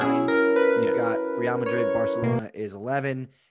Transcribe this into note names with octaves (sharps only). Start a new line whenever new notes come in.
F#3 C#4 E4 G#4
A#4
B4
C#5
B2 A#3